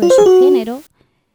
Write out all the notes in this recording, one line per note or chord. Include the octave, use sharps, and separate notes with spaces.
F4
C5
G#4
F#4